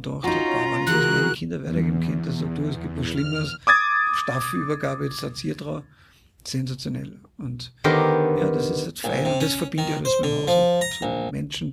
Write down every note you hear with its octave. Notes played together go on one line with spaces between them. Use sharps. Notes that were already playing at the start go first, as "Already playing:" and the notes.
C#4 D#4 F4 F#4 A#5
E3 F#4 G#4 A#4 F#6
E2
F6
D6 D#6 G#6 A6
D3 D#3 B3 G4 A#4 C5
A#1
C3
C#4
D#3
C5
D3
F3
A#5
A#1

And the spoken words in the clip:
gedacht habe, wow, wenn ich das meine Kinder weitergeben könnte, sagt, du, es gibt was Schlimmes, Staffelübergabe, jetzt hat ihr drauf, sensationell. Und ja, das ist halt fein und das verbinde ich halt mit dem Hausrock. So Menschen,